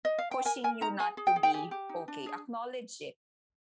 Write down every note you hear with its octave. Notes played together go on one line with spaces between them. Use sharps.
D#5
F5
G5
A#4 G#5
A#4 G#5
D#4 A#5
G#4 G#5
G#4
G5
G#4
G5
G4 G#5
G4
D#4
D4
G#4